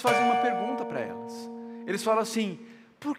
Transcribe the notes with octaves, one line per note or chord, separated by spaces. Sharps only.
A#3 D5 F#5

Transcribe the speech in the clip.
fazem uma pergunta para elas. Eles falam assim: por